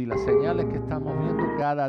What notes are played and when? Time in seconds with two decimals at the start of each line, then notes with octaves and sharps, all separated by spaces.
0.12 C2 G4
0.28 C2 G#4
0.44 A#2
0.60 G#3
0.76 C3
0.91 C3
1.07 D#3
1.24 G#3
1.39 A#3 F4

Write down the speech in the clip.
y las señales que estamos viendo cada